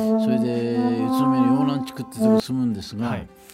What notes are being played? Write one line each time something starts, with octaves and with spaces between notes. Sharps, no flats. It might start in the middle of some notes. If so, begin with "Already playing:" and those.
Already playing: A3
B3
C4
A3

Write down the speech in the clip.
それで宇都宮の洋南地区っていうとこ住むんですが、はい、